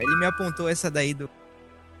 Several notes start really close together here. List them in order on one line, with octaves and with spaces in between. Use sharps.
D#7 D6 F#6 G6 E6